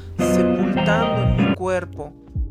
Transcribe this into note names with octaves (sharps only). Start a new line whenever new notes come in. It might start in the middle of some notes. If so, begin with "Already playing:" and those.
F#3 B3 F4 C5 D#5
G3 C4
E2 E3 C5 G5 A#5
A#4 D#5
B1
G3 A3 B3 C#4 D4 F4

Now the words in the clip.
sepultando en mi cuerpo.